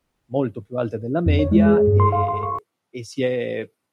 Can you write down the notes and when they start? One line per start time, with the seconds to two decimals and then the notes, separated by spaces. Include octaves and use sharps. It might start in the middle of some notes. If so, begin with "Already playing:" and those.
1.26 F2
1.39 C#5
1.51 G#3
1.66 G#4
1.87 G2
2.00 C6
2.12 F5
2.28 C6
2.43 C#6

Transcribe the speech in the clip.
molto più alte della media e, e si è